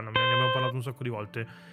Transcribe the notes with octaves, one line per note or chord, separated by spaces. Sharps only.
C5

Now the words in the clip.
Ne abbiamo parlato un sacco di volte.